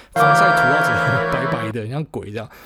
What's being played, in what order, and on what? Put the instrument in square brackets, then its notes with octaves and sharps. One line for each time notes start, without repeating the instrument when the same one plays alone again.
[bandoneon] D2 A#4 G6 [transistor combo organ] E3 [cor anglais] C#5 [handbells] F5 D6